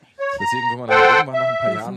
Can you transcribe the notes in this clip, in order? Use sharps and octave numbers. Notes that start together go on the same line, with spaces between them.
C#5
A#5
A4 C5 F#5 G5
E5